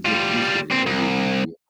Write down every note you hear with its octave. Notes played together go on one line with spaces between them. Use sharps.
G3 F4
A#2 C4
C2